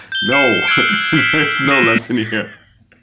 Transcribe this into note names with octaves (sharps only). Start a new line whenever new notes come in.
G6 G7
F6 C7 C#7 E7
E6 F#6 G#6 D7
F6 B6 E7
A#6 D#7 E7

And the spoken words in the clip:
no, there's no lesson here.